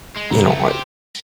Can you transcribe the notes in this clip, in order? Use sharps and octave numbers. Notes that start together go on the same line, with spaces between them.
G#3
F1 C#2 B2 D3 A#5
E3 A3
G4 C5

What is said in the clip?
you know,